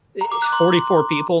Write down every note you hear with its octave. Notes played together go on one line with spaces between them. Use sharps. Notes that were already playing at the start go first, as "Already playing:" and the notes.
A#5
D6
F#6
C6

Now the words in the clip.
44 people,